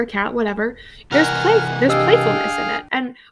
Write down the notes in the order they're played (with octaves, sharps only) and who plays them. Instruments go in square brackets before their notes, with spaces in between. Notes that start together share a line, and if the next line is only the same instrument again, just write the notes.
[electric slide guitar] C3 E3 A#4 [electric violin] F#5 G#5 [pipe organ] F6
[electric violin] D4 G5 [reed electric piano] G4 D#5 E6 [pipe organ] G#4 F5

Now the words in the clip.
a cat whatever there's play there's playfulness in it. And